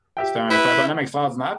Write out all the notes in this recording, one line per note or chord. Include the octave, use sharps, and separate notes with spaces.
G4 E5 G5
E4 B4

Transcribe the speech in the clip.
c'est un, bonhomme extraordinaire.